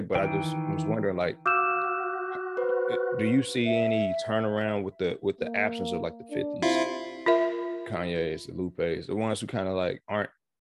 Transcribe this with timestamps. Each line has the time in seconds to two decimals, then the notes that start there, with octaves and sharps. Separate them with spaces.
0.15 D#3 E3 G5
1.46 F#4 F5 D6 E6 F6 G6 E7
2.57 B4 C5
3.66 E5
5.40 A#3
6.30 D4
6.63 C3 E4 F4
7.26 F4 A#4 E5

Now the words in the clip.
But I just was wondering, like, do you see any turnaround with the with the absence of like the fifties, Kanye's, the Lupe's, the ones who kind of like aren't